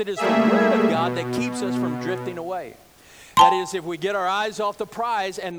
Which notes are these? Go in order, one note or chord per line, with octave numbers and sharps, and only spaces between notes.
G3 A3 A#3 G#4 E5
B2
G5 A5 C6